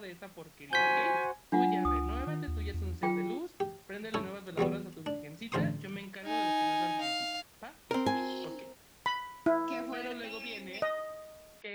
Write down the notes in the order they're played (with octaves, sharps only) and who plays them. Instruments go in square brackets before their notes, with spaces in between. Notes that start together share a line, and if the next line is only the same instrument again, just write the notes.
[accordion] F#4 C5 F#5 [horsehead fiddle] G#5 [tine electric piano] G6 B6
[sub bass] F#3 [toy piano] D4 F4 F#5
[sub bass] C#2 [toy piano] D#6
[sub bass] D#3
D#2
E2
[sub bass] F#3 [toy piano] F4 G#4 G5
[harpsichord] G4
C#4 E4 A4
E2 F#3 G3 B3
D4
A1 D3 F4 C5 C6 D#6
[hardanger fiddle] D#4 G#5
F5
[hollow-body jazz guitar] C4 A#4
[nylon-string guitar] G#5
[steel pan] B5
E4
D#5